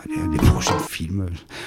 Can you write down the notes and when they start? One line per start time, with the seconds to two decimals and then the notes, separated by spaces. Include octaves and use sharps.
0.07 D#4
0.39 F#3 E4
0.67 D#3 E4 A#4 C5